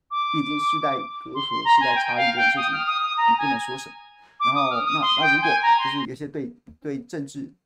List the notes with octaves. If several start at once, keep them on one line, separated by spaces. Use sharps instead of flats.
D6
C6
C6
A#5
G#5
G5
F5
G5
D#6
F6
D#6
D#6
A#5
G#5
D6
D#6
F6
D#6
C6
G5
G#5
A#5
C6